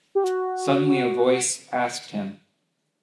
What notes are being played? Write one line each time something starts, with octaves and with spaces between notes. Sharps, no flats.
G4
F#4